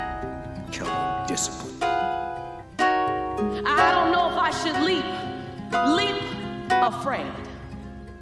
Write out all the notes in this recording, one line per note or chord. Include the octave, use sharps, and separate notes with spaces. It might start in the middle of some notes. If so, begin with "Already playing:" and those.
Already playing: G#4 D#5 F#5 A#5
G#4 C#5 F#5
F4 G#4 B4 F#5
D#4 F#4 A#4 C#5
D#4 F#4 C#5 G#5
F#4 C#5 F#5
B4 F5 B5 D#6
F#4 B4